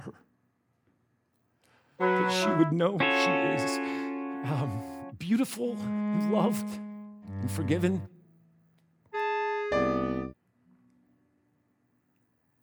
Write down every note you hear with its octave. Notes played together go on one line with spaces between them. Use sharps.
F#3 B4
E4
C#4 F4 F#4 A4 C#5
G#3
G2
G#4 A5
C2 B3 D5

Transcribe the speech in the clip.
her, that she would know she is um, beautiful and loved and forgiven.